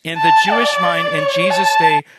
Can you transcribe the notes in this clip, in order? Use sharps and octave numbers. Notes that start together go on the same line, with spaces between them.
A5
D5
C#5
A5